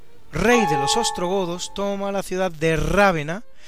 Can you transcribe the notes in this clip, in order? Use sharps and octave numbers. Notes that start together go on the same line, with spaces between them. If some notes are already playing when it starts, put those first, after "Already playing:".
A4 G#5 A5 C#6